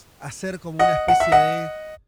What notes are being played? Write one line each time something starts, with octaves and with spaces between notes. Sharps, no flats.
D#5 F#5
F#5
E5
D#5 F#5